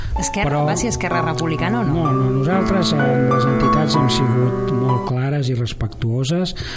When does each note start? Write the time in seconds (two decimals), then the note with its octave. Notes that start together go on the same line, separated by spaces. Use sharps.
0.16 C#4 A5
0.63 B2
1.11 B2 C#6
1.58 B2
2.05 G3 D6
2.52 A2
2.99 B3 F#6
3.31 D6
3.47 A2
3.63 C#6
3.94 B2 B5
4.42 G3
4.89 G3 B5